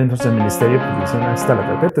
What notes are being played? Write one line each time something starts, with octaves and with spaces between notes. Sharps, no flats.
C#4
F3
G#3
C#3
C#4
F3
G#3
C#3